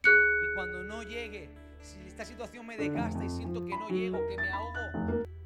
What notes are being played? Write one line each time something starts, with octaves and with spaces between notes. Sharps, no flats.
G#4 F#6 C#7
D3
F1
F2
F3
B5
F#3
A#4
A6
B5
F#6
F1
A#3